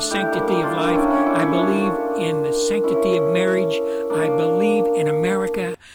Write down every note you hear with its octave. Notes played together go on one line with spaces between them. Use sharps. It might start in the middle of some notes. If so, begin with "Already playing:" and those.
Already playing: A3 D4
E4 G4
G3 A#3
G3 A#3
D4 F4
A#3 D4
C#4 E4
C#4 E4
C#4 E4
C#4 E4
D4 F4
C#4 E4
A#3 D4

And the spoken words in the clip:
sanctity of life. I believe in the sanctity of marriage. I believe in America.